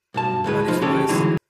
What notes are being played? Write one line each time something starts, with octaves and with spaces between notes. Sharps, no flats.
B1 G2 A5
D2 A2 G#3 B4
C2 F3 D#4
D2 C#3 C#4 G4 A4
C2 D3 E3 F#3 G#3 D#4